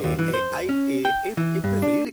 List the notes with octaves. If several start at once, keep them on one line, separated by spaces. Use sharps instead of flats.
D#2
E3
C5
C#4
G5
E3
G2
D4